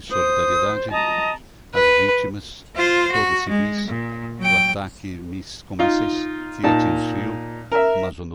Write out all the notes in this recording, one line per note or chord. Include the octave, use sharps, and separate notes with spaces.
C5 D#6
D#5 A5 A#5
B4
F4 C5
F#4
G#3
A#2
F#3 G5
D#4 F4
A#2 D#4 A5
A#4 E5